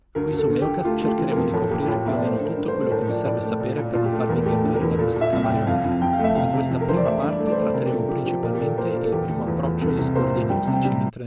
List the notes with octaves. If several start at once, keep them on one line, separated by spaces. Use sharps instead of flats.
D2 A#4
D2
A4
D2
G4
D2
A3 F4
A3 F4
G4
E3
A#4
F2
A2 A4
A#3 G4
G4
A2 F4
A#3 E5
D5
A3 C5
D3
A#4
G2
C5
A3
A4
A2 A#4
F3 D5
A2 D5
A3
A#2
A#2
A#2 F4
G4
A3
A4
E2 A#4
A3 G4
A4
D3
A#4
E2
A#2 A4
A#2
E5
C2
G5
C2
F2 F5
F2
F2 G5
F5
A3 E5
C3 F5
C3
F2
A#4
E3 C5
D5
A3 E5
G2
D5
A3
D5
C5
A3
C3 A#4
G4
F3 A4
F3 G4
F3 G4
A#2 A#4
G4
A#2 A4
A#3 C5
A4
A#2 A#4
A4
E2 G4
A3
E2
E2
C2 A4
C3
A#3 C5
F3
G3 G5
C3
G5
G3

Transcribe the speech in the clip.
Qui su Meocast cercheremo di coprire più o meno tutto quello che vi serve sapere per non farvi ingannare da questo camaleonte in questa prima parte tratteremo principalmente il primo approccio agli score diagnostici, mentre